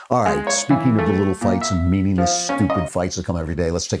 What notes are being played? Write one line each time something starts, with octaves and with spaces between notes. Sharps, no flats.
G#3
C#5
E3
A3
A#2
E5
F3
C#4
D#5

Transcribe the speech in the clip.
All right. Speaking of the little fights and meaningless, stupid fights that come every day, let's take